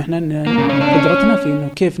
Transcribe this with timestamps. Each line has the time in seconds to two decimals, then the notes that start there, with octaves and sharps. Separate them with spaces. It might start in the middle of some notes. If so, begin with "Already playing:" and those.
0.47 A#3
0.58 C#3
0.69 C#4
0.81 D4
0.92 C#4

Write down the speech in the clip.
إحنا قدرتنا في إنه كيف